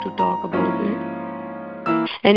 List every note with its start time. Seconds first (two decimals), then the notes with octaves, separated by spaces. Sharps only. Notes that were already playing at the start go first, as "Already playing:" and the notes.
Already playing: G#2 C4 A#5
0.19 A#5
0.52 G#2 F3 A#3 C#4 E4
1.86 E3 A#3 E4 E6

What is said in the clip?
to talk about it? And